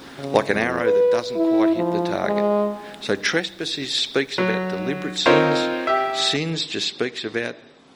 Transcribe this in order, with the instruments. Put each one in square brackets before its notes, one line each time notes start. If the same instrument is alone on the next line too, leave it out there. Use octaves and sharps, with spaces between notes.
[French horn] C#3
F2
B4
E4
F3
G#3
[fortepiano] F#3
C4 D#4 F4 A#4 C5 C#5
G4 E5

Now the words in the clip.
like an arrow that doesn't quite hit the target. So trespasses speaks about deliberate sins. Sins just speaks about